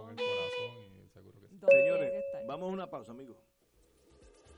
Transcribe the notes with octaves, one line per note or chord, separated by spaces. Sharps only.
B4
C#5 E7